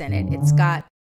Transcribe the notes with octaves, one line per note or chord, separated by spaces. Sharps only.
G2
F#2
C#3
D3